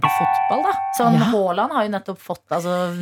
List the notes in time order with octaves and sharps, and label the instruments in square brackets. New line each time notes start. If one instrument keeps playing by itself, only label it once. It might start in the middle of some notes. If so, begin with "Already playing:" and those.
[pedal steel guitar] F#5 G5 A5 B5 C#6